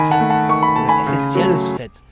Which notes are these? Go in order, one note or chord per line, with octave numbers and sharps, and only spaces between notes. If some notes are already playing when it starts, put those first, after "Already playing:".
Already playing: D#3 G#5 B5
F#5 A5
A3
F#5 A5
D#3 C#6
B5
A3 A5
G#5 B5
C#3
F#3 A3